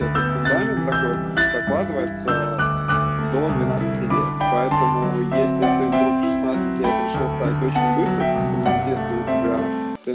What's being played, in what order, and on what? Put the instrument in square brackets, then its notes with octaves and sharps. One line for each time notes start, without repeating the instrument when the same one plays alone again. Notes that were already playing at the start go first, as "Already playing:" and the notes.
Already playing: [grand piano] D2 D3 B5 F#6 A6
B3 E6 G6
C3 F#6 A6
E3
E6 G6
G3
E4 F#6 A6
G2
E4
D3 E6 G6
D2 D6 F#6
D2 D6 F#6
A3
C2
E4
D3 B5 D6
D4 G5 B5
D3 A5 C6
F#3
C4 E5
C4 D5 F#5
C4 E5 G5
E4
F#3
A3 G5 B5
D2
D3
B3 F#5 A5
F#3
E5 G5
C2
G2 D5 F#5
A3
C4 E5
A3